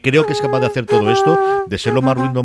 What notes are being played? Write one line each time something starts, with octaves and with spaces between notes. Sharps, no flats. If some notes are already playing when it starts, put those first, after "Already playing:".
A#4
G#4
G#4
G4
G#4
C4
C4